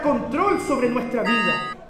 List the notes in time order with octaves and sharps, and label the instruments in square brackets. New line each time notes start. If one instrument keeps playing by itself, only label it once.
[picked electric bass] D1 E2
[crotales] C7
[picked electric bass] D#3
[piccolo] A#5 [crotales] D#6 G#6 B6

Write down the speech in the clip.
control sobre nuestra vida.